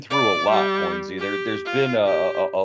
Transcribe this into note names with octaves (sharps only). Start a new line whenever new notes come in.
D5
G3
G4
F4
G4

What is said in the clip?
through a lot, Hoynsie. There there's been a a,